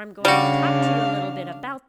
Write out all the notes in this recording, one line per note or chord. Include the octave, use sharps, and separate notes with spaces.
C#3 G3 D4 F#4 F5 D6